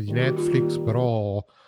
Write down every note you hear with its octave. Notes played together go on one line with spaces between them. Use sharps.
D#3 G3 A#3
F#4
F4
D#3 G3 A#3 F4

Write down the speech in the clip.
di Netflix, però